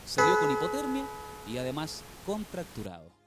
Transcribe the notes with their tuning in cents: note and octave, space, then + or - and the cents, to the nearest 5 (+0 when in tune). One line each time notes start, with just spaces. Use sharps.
G#4 +40 B4 +0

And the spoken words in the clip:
Salió con hipotermia y además contracturado.